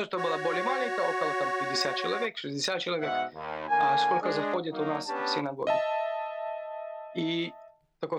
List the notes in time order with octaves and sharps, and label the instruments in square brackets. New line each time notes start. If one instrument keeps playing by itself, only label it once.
[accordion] F#4 C#5
[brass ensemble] G#2 B2 E5 F#5
D#2
A2 D3 A#3 A#4 G#5
G#3 D4 G#4
F#3 A#3 D#4
B3 C#4 D4 G4 B4 A5
[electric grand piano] D#5 E5 A5